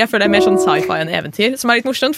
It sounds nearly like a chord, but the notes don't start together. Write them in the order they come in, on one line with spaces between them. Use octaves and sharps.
E4 D5 F#4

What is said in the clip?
Jeg føler det er mer sånn sci-fi enn eventyr, som er litt morsomt.